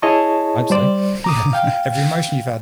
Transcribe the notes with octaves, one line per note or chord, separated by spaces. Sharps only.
E4 G#4 C#5 D#5 A5 C#6
G3 C5 D5
A#5 D6 D#6
F5 G5